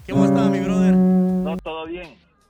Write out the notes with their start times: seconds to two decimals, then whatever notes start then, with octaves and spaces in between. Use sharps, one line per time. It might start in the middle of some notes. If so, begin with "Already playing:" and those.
0.12 C#3 G3
0.64 F#3